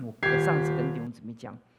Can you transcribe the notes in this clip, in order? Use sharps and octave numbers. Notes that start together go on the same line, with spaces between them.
D#1 G4 G#6 C7